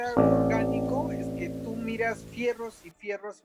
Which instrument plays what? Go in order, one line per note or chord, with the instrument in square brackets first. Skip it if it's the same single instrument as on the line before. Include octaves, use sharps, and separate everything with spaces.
[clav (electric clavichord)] A1 [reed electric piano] C4 D5